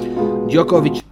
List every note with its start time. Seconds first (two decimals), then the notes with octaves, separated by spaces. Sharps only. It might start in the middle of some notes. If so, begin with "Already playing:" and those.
Already playing: B2 G#3 B3 F4
0.16 B2 G#3 B3 F4
0.74 B2 G#3 B3 F4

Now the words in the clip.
Dziokowicz